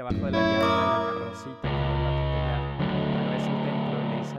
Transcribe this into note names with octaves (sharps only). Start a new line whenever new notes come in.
F#2 A2
E4 C#5
A#4 E5 D6 D#6
C#2
D3 F#3 G#3 A3